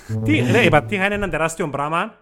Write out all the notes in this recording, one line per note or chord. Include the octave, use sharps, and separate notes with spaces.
A2
A2
B2
A2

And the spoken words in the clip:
Τι, ρε, η πατήχα είναι ένα τεράστιο πράγμα.